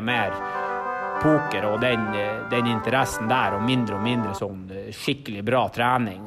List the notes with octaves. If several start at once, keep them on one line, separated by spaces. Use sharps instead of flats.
D4 B4
G3 D5
B3 D5
G3 C5
B3 B4
C5
B3
G3
D4 D5
B3
A5
G3
G3 E5
F4 F5
F4 G5
G3 G5
G3
F5
G3
G3 G4
G3 A4
G3 C5
G3 B4
D4 B4
G3 G4
B4
G3 A4
G3
G3
G3
E4
G3